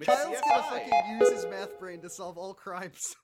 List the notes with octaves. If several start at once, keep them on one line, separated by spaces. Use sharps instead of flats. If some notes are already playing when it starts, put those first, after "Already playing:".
D5 F#5
A5
F5 G#5
F5 G#5
G#4 B4